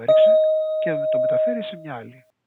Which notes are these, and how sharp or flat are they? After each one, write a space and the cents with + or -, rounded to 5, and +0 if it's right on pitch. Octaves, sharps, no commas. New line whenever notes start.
D#5 +10